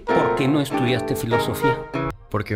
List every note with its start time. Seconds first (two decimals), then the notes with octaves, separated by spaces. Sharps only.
0.08 A#2 F#3 A3 C4 F4 A#4
0.70 A2 E3 A3 D4 G4
1.31 C3 D#3 G#3 A#4
1.63 A#4
1.94 C#3 E3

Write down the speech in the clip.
¿por qué no estudiaste filosofía? porque